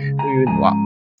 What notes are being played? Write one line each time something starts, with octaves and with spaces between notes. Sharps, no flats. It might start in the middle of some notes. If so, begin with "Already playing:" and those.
Already playing: C#2 C#3
G#5 A#5
G#2 F3 G#3 C#4 G#5 A#5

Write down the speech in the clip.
というのは、